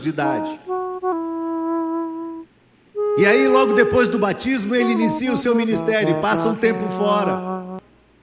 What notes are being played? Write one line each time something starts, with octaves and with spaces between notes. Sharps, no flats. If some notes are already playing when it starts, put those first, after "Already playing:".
D#4
F#4
F#4
E4
G#4
F#4
E4
D#4
C#4
A#3
E3
D#3
E3
F#3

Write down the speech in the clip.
de idade. E aí, logo depois do batismo, ele inicia o seu ministério, passa um tempo fora.